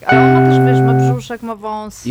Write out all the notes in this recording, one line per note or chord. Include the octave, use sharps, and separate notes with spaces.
C3 F#5